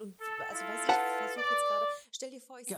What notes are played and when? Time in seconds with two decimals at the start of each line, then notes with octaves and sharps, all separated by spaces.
0.20 A4
0.52 E4 F4 A4
0.89 B4 F#5 A5
1.37 D5